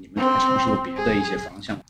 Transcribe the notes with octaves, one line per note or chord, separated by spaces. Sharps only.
C4
G#4